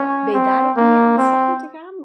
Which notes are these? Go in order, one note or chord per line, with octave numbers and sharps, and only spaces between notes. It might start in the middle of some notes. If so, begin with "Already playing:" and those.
Already playing: C#4
C4
A#3
C4